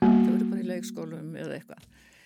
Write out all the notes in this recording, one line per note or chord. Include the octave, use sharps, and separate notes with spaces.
G3 A#3 B3 F#4